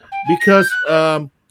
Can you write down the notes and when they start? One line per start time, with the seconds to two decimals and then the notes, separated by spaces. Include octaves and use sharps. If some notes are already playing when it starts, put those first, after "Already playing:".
0.12 G5
0.25 G#5
0.40 A#6
0.56 G6
0.71 F#6
0.86 D5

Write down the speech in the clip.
because um,